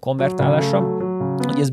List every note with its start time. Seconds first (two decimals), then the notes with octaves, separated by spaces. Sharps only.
0.19 F#3
0.39 C#3
0.59 A3
0.80 F#3
1.00 F#3
1.20 C#3
1.40 B3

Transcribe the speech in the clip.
konvertálása. Ugye ez